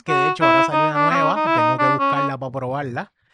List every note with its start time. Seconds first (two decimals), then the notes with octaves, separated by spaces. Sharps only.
0.09 F#4
0.42 E4
0.72 D#4
0.94 D4
1.11 C4
1.16 C#4
1.36 D#4
1.47 E4
1.58 D#4
1.79 D4
2.00 C#4
2.15 C#4